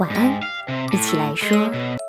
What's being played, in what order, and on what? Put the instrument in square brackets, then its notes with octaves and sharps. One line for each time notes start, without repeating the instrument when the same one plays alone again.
[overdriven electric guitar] G#2
F5
C3
A2
G#3
B2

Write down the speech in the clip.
晚安，一起来说